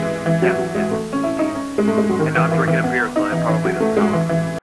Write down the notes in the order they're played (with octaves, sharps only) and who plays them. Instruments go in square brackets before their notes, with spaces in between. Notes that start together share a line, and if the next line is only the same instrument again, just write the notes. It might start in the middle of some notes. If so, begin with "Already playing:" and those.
Already playing: [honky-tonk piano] E3 G#3
E3
F#3
F#3
G#3
A3
C#4
E4
D#4
C#4
G#3
A3
G#3
F#3
D#3
E3
E3
E3
B3
D#4
E3
E3
F#3
A3
G#3
E3
E3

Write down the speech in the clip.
Yes, yes, indeed. And I'm drinking a beer, so that probably doesn't help.